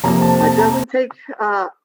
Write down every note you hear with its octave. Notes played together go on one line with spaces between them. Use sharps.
F2 C3 F3 A#3 A#5
A5
A5
A#5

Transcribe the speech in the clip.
Uh, it doesn't take uh,